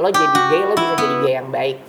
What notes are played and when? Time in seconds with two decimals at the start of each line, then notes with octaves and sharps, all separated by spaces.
0.14 G4
0.35 F#4
0.77 E4
0.98 B3